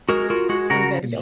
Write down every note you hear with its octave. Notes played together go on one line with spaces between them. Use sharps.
G#3 F#4 A#4
F4 F#4 A#4
G#3 F#4
C#3 F#4 A#4